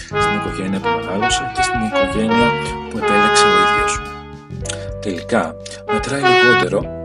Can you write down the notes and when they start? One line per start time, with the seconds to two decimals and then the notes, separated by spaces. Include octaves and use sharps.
0.11 G#3 G#4
0.83 A#3 A#4
1.19 F#4
1.56 F#4
1.91 C#4 C#5
2.27 A#3 A#4
2.99 G#3 G#4
5.86 G#3 G#4
6.22 F#4